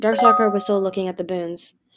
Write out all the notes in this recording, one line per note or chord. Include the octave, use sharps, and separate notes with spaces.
C#5
F#5
D#6